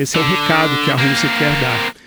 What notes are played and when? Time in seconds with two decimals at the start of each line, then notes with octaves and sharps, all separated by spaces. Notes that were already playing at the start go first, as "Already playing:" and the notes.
0.15 D3
0.98 A#3 C4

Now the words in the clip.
esse é o recado que a Rússia quer dar.